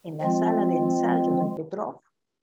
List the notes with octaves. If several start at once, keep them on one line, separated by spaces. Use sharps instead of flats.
F3 G#3 C4 F4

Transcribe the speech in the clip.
en la sala de ensayos de Petrov,